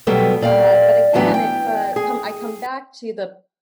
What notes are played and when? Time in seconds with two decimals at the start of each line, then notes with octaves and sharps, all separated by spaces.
0.07 B2 F#3 G3 B3 A4 G5
0.41 A#2 D5 F5 G5
1.14 A2 E3 F#3 B3 D4
1.34 G5
1.96 G#4